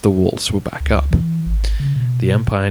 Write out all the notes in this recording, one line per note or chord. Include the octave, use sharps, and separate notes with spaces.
C#2
E3
G#1
C#3
B2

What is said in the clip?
the walls were back up. The empire